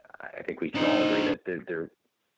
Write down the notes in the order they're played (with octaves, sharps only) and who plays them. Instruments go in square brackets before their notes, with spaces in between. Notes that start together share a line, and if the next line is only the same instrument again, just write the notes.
[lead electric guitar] D4 C5 [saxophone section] D#4